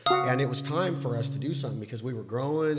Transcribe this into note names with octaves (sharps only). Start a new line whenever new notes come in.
C#3 F#4 F5 D#6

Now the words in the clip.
and it was time for us to do something because we were growing.